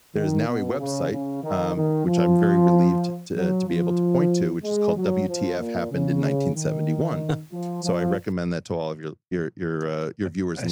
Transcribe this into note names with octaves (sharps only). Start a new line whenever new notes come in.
D#3
B2
C#3
C#3
D#3
D#3
F3
F#3
F3
G#3
F#3
F3
A#2
C#3
D#3
F3
F3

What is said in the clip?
there is now a website, um, which I'm very relieved to, to be able to point to, which is called WTF Happened in 1971. so I recommend that to all of your, your, your, uh, your viewers I and